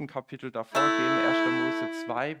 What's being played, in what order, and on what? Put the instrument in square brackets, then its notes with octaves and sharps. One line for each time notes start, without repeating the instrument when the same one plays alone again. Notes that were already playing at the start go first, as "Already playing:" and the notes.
[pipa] A3 E5 [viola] E4